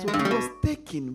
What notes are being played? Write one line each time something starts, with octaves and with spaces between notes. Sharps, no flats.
G#3
G2
C#3
G3
B2